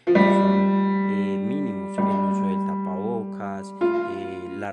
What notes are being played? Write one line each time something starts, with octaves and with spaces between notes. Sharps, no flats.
F3
G3
G3
F4